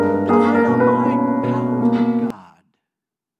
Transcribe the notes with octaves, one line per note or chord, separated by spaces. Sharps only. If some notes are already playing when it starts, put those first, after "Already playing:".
Already playing: G2 G#3 A#4
A#3 G#4
A#4
B2
B4
C#4
B2
A#3